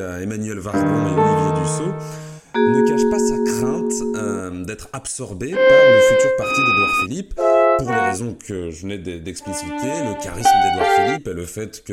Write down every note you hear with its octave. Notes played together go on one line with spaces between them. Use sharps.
G2 D#3
A3 A4
A#3 F#4 G#4
C5
D#6
F4 G#4 C5 E5
A#3 F#4
D4
G4 F#5
G4 A4 F5